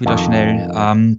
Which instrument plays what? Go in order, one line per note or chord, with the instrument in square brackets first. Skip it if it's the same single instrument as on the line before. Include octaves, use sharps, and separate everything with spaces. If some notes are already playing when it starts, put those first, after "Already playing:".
[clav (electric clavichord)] F2 D#3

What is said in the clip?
wieder schnell. Ähm,